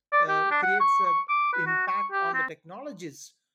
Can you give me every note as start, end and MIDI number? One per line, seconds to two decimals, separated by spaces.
0.13 0.23 74
0.29 0.47 67
0.51 0.59 62
0.63 0.76 78
0.80 1.04 85
1.06 1.21 85
1.29 1.49 86
1.53 1.64 71
1.67 1.85 66
1.87 2.06 85
2.12 2.29 67
2.34 2.45 60